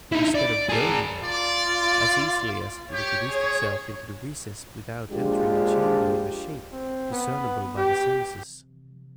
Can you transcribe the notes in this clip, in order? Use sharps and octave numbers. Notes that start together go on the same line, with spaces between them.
D#4 E4
D5
G#4 A#4
F4 D5
G4 C#5
G#4
A#1 F3 G#3 D4 F4 G4
C4
B3
G4